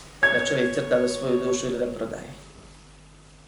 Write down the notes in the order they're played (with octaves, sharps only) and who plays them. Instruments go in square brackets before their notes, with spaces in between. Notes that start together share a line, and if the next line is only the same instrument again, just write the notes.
[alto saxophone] C#5 [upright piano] G#6